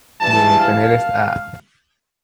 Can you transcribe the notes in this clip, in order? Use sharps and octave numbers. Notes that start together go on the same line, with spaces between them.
G2 E3 A5
F5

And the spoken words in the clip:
de tener esta,